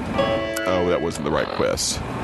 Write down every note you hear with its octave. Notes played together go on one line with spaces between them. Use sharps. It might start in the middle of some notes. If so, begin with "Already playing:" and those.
E4 G4 A4 C#5